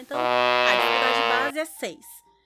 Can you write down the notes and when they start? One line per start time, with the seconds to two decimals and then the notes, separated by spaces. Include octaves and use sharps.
0.14 B2
0.79 A#2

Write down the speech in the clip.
Então, a dificuldade base é 6.